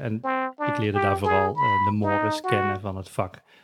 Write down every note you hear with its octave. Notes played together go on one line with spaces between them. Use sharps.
C4
D4
G4
G#4
B5
D#4
F#4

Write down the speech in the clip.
En ik leerde daar vooral eh, de mores kennen van het vak.